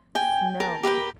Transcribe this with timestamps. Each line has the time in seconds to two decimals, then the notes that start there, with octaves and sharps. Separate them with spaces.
0.15 G5 G#5
0.60 A#4 A5
0.83 G4 A#4 B4 G5